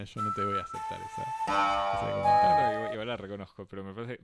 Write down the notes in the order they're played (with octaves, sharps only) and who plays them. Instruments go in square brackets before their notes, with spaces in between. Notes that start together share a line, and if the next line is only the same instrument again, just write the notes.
[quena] E6
A5
[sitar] G2
[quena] D#5 [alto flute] G#5